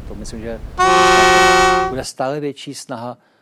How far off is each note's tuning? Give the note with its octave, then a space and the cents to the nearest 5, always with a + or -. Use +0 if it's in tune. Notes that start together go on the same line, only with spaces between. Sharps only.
F3 +30 F#4 +35